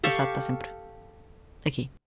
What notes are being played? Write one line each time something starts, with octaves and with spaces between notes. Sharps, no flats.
G4 A4 F5 C#6